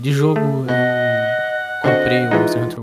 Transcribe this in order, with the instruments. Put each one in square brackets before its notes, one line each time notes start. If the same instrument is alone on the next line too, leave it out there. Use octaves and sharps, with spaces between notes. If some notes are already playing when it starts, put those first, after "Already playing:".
[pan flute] G#4
[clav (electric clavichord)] A3
[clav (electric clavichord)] B2 [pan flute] D#5 [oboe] F#5
[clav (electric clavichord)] D3 C4 F#4 [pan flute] D#5
[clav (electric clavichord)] E3 G#3 D#4 [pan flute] F4